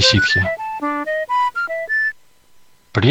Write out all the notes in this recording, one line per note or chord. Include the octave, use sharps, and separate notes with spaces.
C5
F#6
A6
E5
A5
D4
D#5
B5
F6
E5
A6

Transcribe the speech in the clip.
ситхи. При